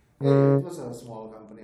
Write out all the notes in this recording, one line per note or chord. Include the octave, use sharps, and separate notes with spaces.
C#3